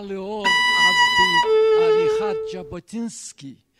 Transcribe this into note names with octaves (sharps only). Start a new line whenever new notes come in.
B5
A4